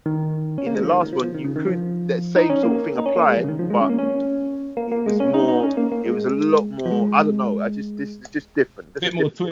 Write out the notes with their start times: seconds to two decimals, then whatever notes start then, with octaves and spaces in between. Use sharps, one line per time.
0.06 D#3
0.58 C#4
0.66 A#3
0.75 G#3
0.83 F3
0.91 D#3
1.03 D#3
1.13 F3
1.23 F3
1.35 D#3
1.44 C#3
1.56 D#3
1.67 F3
2.36 D#4
2.50 C#4
2.63 A#3
2.98 D#4
3.06 C#4
3.16 A#3
3.26 G#3
3.37 F3
3.44 C#3
3.49 D#3
3.59 F3
3.70 G#3
3.81 C#4
3.90 A#3
3.99 C#4
4.77 A#3
4.92 A#3
5.06 G#3
5.20 C#4
5.34 D#4
5.48 D#4
5.63 C#4
5.77 A#3
5.92 A#3
6.06 G#3
6.86 F3
6.92 G#3